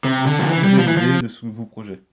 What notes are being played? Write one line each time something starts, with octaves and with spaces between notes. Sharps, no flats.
C3
D3
F3
E3
G3
F3
E3
F3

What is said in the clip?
de cette nouvelle idée, de ce nouveau projet.